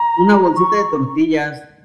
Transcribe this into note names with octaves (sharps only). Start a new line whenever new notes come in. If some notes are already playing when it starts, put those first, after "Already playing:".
Already playing: A#5
C#6